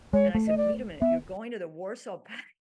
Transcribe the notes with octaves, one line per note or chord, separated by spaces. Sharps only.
G#3 C#5
A3
D#5
D5
B3 E5